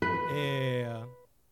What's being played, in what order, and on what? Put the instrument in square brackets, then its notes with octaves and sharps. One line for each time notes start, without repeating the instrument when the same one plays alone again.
[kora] B4